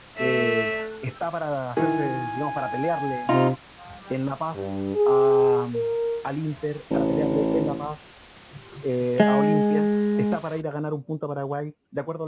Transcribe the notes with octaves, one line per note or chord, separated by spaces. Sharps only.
A3 E5
D#3 E3 G#5
C3 D#4 F4
G2
G#4
A#4
A1
G#3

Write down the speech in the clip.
eh, está para hacerse, digamos, para pelearle en La Paz a- al Inter, para pelearle en La Paz eh, a Olimpia, está para ir a ganar un punto a Paraguay, de acuerdo a